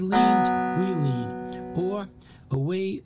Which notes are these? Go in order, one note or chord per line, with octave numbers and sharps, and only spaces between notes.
F#3 B3